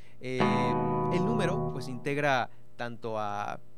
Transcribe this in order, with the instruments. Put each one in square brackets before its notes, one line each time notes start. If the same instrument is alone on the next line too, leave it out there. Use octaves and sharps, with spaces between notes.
[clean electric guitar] D#2 B2 [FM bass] G#3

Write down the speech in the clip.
Eh, el número pues integra tanto a